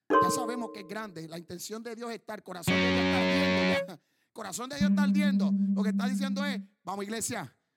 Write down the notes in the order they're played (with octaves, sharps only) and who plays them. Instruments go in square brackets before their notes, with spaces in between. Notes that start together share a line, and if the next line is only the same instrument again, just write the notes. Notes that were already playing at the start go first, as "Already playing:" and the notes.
[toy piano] D#4 A4 A#4 C#5 C6
[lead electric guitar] F#3 C#4
[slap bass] G3 G#3